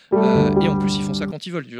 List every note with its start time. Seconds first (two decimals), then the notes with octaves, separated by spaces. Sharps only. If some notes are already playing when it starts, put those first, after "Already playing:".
0.12 G3 A3
0.34 D2
0.56 G3